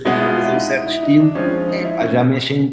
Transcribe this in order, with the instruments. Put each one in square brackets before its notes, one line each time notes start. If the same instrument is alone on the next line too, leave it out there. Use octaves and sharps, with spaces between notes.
[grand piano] B2 G#3 B3 [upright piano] E4
[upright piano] F4
E4
D#4
E4
E4
D#4
D4
[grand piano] F3 G#3 C4 F4 [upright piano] C#4
[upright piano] D#4
E4
C#4